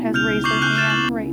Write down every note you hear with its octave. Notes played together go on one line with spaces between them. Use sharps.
F6 G6 F7
C#6 D6 G6 C7 F#7 G7
F#6 G6 F7 G7
F6 G6 A6 E7
F#7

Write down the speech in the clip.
has raised their hand right